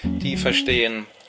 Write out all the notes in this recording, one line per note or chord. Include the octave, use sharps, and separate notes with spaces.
E2 F#3 A#3 C#4
C3 F#3
D2 F#3
C#4
F#1 F2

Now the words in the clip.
die verstehen